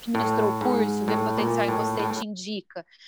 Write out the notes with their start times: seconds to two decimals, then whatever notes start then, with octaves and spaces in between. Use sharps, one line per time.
0.15 A2
0.61 G#2
1.08 A2
1.38 A#2
1.68 A2
1.99 A2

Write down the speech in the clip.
que ministrou o curso vê potencial em você, te indica.